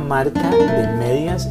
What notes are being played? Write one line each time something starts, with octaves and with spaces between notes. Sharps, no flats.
D4
C#4
A#4
D4
A3